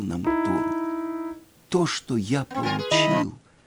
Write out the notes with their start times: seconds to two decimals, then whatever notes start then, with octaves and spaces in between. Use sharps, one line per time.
0.24 D#4 E4
2.51 B3 C4
2.63 F3 F4 A#4 G#5
2.79 G#4 B4
2.91 D#3 E4 D#5 B5
3.08 A#2 F3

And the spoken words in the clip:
нам Тору. То, что я получил